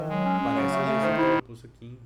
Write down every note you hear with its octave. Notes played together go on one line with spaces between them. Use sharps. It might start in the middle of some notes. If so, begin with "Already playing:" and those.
Already playing: D#3
F#3 G#3
C#4
C#4
C#3 F#3
A3
A3
D#3 C5
E4